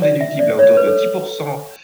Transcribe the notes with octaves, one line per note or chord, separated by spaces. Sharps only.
D5
E5
D5
C#5
B4
A4